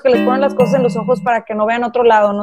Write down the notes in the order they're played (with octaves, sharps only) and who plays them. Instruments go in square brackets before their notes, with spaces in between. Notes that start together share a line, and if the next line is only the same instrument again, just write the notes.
[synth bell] G#3 D#4 F#4 D5 G5 E7
E3 F#3 G3 C7 E7 F7